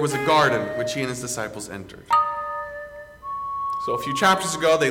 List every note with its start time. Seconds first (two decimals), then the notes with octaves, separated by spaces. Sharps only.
0.10 G#4
0.40 D#5
2.11 D5 A#5 D#6
3.23 C#6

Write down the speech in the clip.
was a garden, which he and his disciples entered. So, a few chapters ago, they